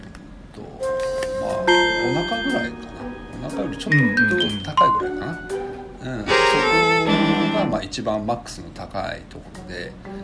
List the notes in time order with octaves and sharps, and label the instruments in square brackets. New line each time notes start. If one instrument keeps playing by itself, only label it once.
[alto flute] C5
[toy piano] F4 A5 A#5 [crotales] G6 C7 G7
[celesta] A#6
G6
G7
C6
[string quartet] G4 G#4 A#4 C5 C#5 A#5
A4
E3 G3 G#3 C4 D4